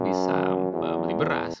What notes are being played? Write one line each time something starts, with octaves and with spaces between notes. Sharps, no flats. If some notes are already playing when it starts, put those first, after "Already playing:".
Already playing: F#2
E2